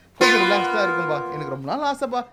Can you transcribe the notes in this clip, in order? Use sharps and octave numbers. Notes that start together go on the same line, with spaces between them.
A#3 B3 F4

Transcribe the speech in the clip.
கொஞ்சம் ரிலாக்ஸ்டா இருக்கும்பா. எனக்கு ரொம்ப நாள் ஆசைப்பா.